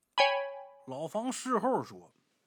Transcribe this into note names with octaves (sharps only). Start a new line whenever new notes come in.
C#5 G5 G#5 B5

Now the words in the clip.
老方事后说，